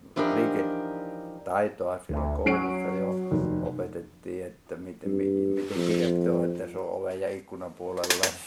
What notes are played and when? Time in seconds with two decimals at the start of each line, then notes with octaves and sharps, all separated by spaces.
0.16 E3 F3 D4 D#4 G4 A#4
2.10 D2
2.46 F#3 C#4 C7 D7
3.31 F1 D#2
5.05 G2
5.76 F2